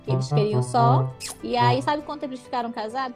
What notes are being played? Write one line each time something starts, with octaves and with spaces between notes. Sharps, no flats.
C3
D3
B2
C3
B2